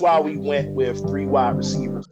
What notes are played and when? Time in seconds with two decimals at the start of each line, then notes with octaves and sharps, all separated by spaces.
0.12 G3
0.35 G2
0.58 G1
0.81 G3
1.04 G2
1.28 C4
1.51 G1
1.74 G1